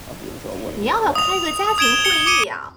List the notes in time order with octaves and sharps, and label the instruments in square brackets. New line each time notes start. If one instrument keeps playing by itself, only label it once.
[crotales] D#6 F7
D#6 G#6 D7 E7 G7
C#7 G7
D6 C#7 D#7